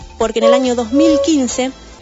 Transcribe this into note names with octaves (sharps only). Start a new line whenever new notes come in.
C#5
C#5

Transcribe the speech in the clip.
porque en el año 2015,